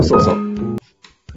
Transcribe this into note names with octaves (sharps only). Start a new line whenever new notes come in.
G#3 D#6
A#2